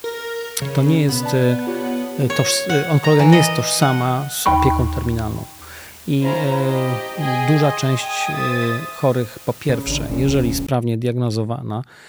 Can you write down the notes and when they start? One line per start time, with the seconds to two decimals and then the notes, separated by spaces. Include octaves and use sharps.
0.04 A#4
0.61 C#3
1.09 B2 B3
1.23 D5 A5
1.67 F4 G4 C#5
2.30 C#5
2.69 F#5
3.04 A#5
3.19 E3
3.32 D#5
3.82 F#5
4.46 D#2 G5 B5 C#6
6.20 C#4 E4 F4 C5 A#5
6.64 G4 D#5
7.18 G#4 D#5 G5 G#5
7.60 D#5 C6
8.00 G5 G#5 D#6
8.34 C5 E5 D#6 A6
9.69 C#3
9.87 G#1 D4
10.07 D1 C2 C#4